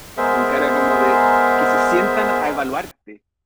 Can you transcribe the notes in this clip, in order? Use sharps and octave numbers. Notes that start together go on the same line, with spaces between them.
G#3 B3 G#4 A#4 C5 E5